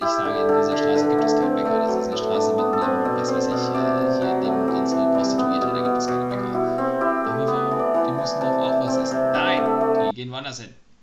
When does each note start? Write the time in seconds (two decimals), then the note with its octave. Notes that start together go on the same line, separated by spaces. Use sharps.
0.01 E4 G4
0.25 D3
0.49 D3 A4
0.72 D3
0.95 D3 B4
1.18 A3
1.42 C4
1.65 A3
1.88 F#3
2.12 A2
2.35 D4
2.58 B3
2.73 A4
2.81 C4 B4
3.05 B2
3.28 C4 C5
3.51 B2
3.74 C3 D5
3.98 C3
4.22 F#3 F#5
4.45 A3
4.68 E3 E5
4.91 E3
5.15 G3
5.38 B3
5.61 B2
5.85 B2
6.08 B2
6.31 G3
6.54 E4 F#4
6.78 C4
7.01 E4 G4
7.25 A3
7.48 B3 B4
7.71 E3
7.79 D5
7.94 E3
8.18 E3
8.41 C3 A5
8.65 C3
8.87 C4 G5
9.11 C3
9.34 D4 F#5
9.57 A3
9.66 E5
9.81 A3